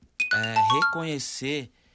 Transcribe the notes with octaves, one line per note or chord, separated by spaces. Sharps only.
D#7
F#6
F7
A5
C#6
F6